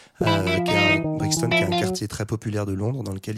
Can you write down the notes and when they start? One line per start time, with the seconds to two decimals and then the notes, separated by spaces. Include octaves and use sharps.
0.21 F3
0.26 E3 E4
0.43 F3 E4
0.57 F3
0.68 F3 D#4
0.89 E3
1.04 D#3
1.20 D#3
1.37 E3
1.52 F3 E4
1.68 F3 F4
1.83 F#3